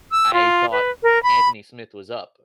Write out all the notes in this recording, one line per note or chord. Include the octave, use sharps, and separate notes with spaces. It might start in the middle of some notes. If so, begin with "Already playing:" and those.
E6
F4
B4
A#4
B5